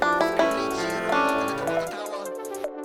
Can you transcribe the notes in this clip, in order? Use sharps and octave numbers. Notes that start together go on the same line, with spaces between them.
F3 D4
A3 E4
C#4 E4
A2
F3
A3
C#4 D4
A2
C#3
E3